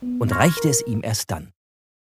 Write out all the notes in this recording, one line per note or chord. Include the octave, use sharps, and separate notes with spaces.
B3
C6 C#6 F6 G#6 A#6
A#4